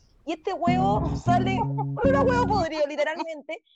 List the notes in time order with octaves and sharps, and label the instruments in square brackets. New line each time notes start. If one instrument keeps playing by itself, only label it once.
[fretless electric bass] G1 C#3 F3 B3
A#1 D#2 C#3
E1 B2 G#3 C4
C#3
C2 G#2 F#3 C#4